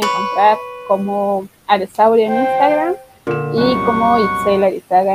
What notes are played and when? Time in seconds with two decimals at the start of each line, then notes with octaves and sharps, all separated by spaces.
0.02 B4 C#5
2.27 C5 G5
3.27 A#2 D3 E7
3.58 C2 F#2 D#4 B4 F#5 C#6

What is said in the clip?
encontrar como Aresaurio en Instagram y como Itzel Arizaga